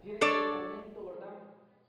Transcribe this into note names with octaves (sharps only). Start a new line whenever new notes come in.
D4 A4 C#5 D5